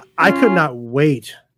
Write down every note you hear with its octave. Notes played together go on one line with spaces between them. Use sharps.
C#4 F4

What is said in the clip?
I could not wait